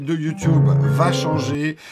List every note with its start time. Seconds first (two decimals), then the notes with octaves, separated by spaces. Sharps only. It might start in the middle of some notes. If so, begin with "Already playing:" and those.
0.02 D#7
0.28 G3
0.41 E2 C#3 E3
0.82 C#6 F6 G#6 A6
1.04 B3 C4 A4 C5 D5
1.31 A2 C6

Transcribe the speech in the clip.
de YouTube va changer.